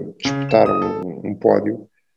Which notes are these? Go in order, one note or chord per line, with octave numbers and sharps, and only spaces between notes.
C#3
E7
D#6
A4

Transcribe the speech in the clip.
disputar um, um pódio